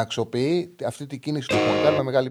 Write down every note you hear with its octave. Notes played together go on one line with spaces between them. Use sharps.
D#3 A#3 F#4 C5 D#5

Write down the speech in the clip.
αξιοποιεί αυτή την κίνηση του Χουανκάρ με μεγάλη